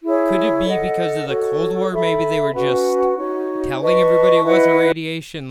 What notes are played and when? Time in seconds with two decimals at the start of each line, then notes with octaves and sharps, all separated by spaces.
0.03 E4 G#4 C#5
0.66 A4 D#5 F#5
1.28 F#4 A4 C#5
1.91 A4 E5 B5
2.54 C#4 F#4 B4 F#5
3.17 D#4 F#4 C#5
3.80 B4 D#5 A5 C#6
4.43 E4 B4 D#5 F#5